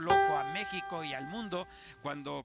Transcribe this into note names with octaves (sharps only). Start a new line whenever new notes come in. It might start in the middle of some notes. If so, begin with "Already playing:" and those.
G4